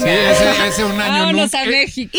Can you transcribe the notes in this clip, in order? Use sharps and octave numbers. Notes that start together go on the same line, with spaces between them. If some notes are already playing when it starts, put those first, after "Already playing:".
Already playing: C5 D#5
C5
D#5
C5